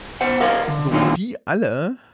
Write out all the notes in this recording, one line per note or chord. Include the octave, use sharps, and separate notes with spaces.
B2 C5 F#5
A#4 D#5 F5 F#5
D3
A#2 D3 D#3 D#4 F4 C#5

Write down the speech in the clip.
so, die alle,